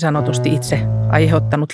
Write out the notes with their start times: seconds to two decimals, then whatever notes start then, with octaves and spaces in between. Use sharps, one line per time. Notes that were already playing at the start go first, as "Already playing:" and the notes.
0.15 B2
0.65 A1 A2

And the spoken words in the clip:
sanotusti itse aiheuttanut